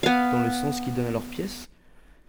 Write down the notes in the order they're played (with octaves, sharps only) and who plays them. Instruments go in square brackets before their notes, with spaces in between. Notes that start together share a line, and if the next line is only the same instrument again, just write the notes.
[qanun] B3 F5